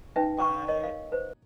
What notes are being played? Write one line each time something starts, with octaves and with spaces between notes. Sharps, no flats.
C#4 D#4 B4 E5 G5
G5 C#6
A#4 C#5 D#5
F5
B4 C5